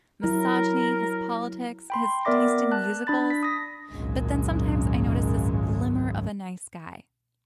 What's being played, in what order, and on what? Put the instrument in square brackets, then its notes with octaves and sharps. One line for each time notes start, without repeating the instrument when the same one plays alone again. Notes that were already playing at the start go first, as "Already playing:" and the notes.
[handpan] F#3 E4 [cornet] A#4
[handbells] G5 B5 C6
B3 A#4 D5 E5 D6 A#6
A5 F#6
D4 B5 A6
B6
D#6 A#6
[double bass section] G#1 C#2 F#2 A#2 G#3